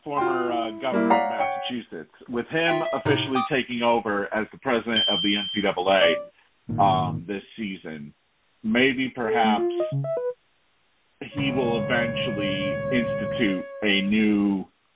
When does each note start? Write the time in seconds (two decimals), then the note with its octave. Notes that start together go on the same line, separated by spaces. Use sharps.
0.17 F4 F#4 G5 C6
0.48 E4
0.92 G3 A#3 E4
1.10 C#5 D5 F5 F#5 A#5 B6
1.39 C#5 F#5 G5 C#7
2.68 F4 E5 G5
2.85 E5
3.05 A2 C3 D#4
3.35 G5 D6 D#6
4.96 G7
6.01 D5
6.69 G#1 A#2 D#3
9.24 A4
9.44 A3
9.58 F4
9.80 D#5
9.92 C#3
10.04 E5
10.17 B4
11.37 D#1 C#2 A2 C#5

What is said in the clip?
former uh, governor of Massachusetts, with him officially taking over as the president of the NCAA um, this season, maybe perhaps he will eventually institute a new